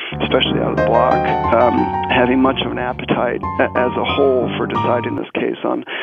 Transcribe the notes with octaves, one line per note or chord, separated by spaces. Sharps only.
D2
C3 D#3 G3
D#2 C5 D#5
C5 D#5
D3 F#3 D#5 G5
F#5 A5
F#2 A5 C6
F#5 A5
F#3 G5 A#5
G5 A#5
C2 F#5 A5
A#2 F#3
D2
D3 G3
F#2 A5 C6
D#3 G3 A#5 D6
F#2 C6 D#6
D3 G3
A2 A#5 D6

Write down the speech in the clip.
especially out of the block um, having much of an appetite as a whole for deciding this case on